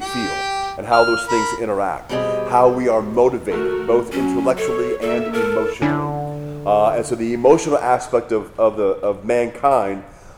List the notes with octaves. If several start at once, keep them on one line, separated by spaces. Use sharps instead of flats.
G4 G5
F6
A#4 B5
B2 G3 C4 G4 G#4 D#5
A3 F#4 A#4
F#3 C#4
A4 C#5
A#3 A4 E5
A4 A#4
D3 C#4 D4 E4